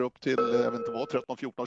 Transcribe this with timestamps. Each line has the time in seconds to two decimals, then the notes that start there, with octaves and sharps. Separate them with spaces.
0.38 A#4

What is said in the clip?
upp till jag vet inte vad, 13-14